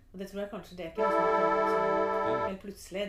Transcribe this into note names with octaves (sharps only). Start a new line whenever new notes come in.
G3 E4 A4